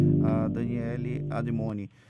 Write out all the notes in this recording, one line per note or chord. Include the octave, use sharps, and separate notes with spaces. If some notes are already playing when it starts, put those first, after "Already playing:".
Already playing: G1 G2 D3 F3